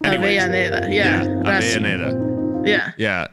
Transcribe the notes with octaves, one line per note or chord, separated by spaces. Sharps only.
D#4
F3 F4
F4
G1 G4
A#4
F2 F5
D#4
C4
G1 D#4
C4
F3
A#1
A#2 C4
D#4
A#1 D#4
F4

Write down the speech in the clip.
Anyways, Avellaneda. yeah, Yeah, Avellaneda. Yeah, Yeah.